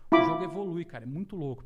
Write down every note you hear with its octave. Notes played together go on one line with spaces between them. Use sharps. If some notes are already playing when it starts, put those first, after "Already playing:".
E4 F4 B5 D6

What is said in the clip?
O jogo evolui, cara. É muito louco.